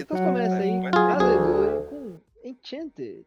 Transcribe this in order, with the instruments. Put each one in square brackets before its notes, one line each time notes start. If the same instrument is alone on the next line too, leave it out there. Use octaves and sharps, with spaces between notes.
[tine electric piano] F#3 F#5
[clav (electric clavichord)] F4 G#4
[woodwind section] D2 [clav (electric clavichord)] G#4